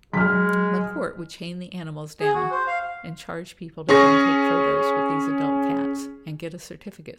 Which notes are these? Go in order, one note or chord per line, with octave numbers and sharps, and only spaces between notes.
F#3 G#3 F6 B6
G#4
F#4
C5
F5
C#4 G#4 C#6 A#6